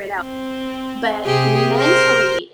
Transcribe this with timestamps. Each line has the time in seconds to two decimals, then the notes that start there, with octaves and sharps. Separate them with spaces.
0.20 C4
1.25 C3 G4 G#4
1.77 A#4 C5